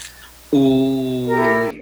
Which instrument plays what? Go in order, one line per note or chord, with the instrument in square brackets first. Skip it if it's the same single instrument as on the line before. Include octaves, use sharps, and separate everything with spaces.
[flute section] A#4
G4
A4
E4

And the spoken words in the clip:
O,